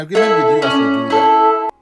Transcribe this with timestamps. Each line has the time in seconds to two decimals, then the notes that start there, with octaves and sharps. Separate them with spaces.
0.15 E4 A4 E5
0.62 C#4 D5
1.10 E4 A4